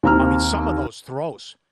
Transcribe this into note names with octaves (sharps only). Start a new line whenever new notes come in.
D#2 C4 A#5 E6 F6